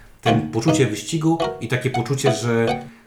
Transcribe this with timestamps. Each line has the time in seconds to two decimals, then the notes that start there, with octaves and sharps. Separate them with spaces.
0.26 D2 D#3 F4 F#4
0.68 G2 D#4
1.40 E3 F#4 A#4
1.94 F#5
2.26 B3 E4
2.68 B2 F#5 G5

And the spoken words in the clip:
Ten poczucie wyścigu i takie poczucie, że